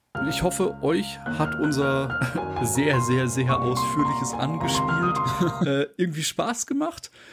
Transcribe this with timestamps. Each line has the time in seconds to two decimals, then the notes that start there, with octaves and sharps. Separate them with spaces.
0.15 C#2 C#3 F6
1.26 D#2 D#3 F#6
1.45 F6
1.64 F#6
1.82 F6
2.10 F6
2.38 F#2 D#3 G#5
2.56 G#5
2.75 A#5
2.93 C6
3.49 C2 A#2 C#6
3.77 C6
3.99 C6
4.05 A#5
4.33 G#5
4.60 C#2 C3 D#3 A#5
4.75 C6
4.89 F6
5.02 D#6
5.16 C6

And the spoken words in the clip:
ich hoffe, euch hat unser sehr, sehr, sehr ausführliches angespielt äh, irgendwie Spaß gemacht.